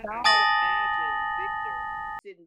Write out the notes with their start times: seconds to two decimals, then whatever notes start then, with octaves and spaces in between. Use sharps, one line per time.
0.24 G#5 A5 D#6 A6 A#6 F#7